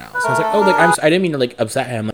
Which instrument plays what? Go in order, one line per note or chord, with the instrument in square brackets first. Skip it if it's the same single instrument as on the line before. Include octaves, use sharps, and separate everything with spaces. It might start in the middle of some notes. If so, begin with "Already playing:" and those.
[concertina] B4
A3 A#4
A4
D4
A#4
G#4 B4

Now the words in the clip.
else. I was like, oh, like I'm, I didn't mean to like upset him.